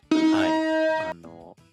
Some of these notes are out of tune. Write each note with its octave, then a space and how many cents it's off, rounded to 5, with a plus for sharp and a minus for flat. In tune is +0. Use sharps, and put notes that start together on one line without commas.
D#4 +30